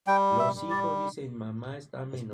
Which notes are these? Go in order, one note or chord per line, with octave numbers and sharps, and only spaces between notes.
G3 G5
E5
G3
D5